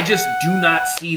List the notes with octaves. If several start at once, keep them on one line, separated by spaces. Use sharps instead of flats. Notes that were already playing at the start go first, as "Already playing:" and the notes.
F#5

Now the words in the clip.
just do not see